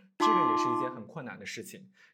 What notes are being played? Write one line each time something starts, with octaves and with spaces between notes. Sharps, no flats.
D#4 F4 A5 C6 D6